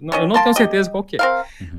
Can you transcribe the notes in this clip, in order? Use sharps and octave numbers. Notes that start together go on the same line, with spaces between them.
D#3 C#4 D#5
A#3 A5 C6
G4 D#5
C4 A#4 F5